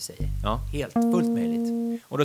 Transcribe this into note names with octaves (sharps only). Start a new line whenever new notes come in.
G1
A#3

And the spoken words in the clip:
säger. Ja. Helt fullt möjligt. Och då